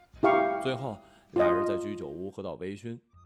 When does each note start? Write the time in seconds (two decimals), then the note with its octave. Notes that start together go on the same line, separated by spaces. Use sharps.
0.23 E4 G4 F5 C#6
1.36 F4 D#5